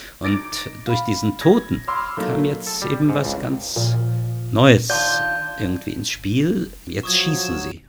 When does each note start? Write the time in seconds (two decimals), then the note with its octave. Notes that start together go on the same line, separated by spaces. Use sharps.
0.23 D#4 D6 A6 A#6 D7
0.87 F5 B5
1.41 G#6 A#6
1.88 B5 C6 D6 E6 F6
2.17 F#3 A3 A#3 D#4
2.67 A4
2.82 G3
3.09 G#2
3.25 C#2
3.76 A#2 F3
4.90 D#3 D4 F4 D5 G6
7.03 F3 F#3 C#6 D#6 E6 G#6